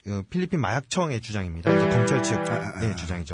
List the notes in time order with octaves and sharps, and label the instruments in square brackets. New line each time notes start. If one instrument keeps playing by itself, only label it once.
[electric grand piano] E3 G3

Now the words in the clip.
어, 필리핀 마약청의 주장입니다. 이제 검찰 측의 아, 아, 아, 주장이죠.